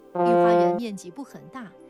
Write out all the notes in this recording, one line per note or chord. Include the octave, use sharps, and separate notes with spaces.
F3